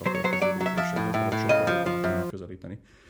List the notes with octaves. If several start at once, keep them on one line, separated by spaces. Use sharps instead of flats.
F#3 C5
C#5
F#3 C5
C#5
F#3 D5
F#3
E5
F3 E5
A2
A2
A2
C#3 D#5
F3
F3
F#2